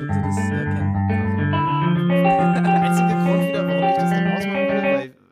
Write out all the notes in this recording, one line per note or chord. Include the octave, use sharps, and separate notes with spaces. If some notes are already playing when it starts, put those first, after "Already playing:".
Already playing: D3
G2
G2
A3
D3
G2
G2
G2
A3
G2
D3
E4
D3
F3
F3
C#4
G4
F3
F3
G4
F3
G4
F3
C#4
C#4
F3
C#4
G4
F3
G3
G3
G3
C#4
G3
C#4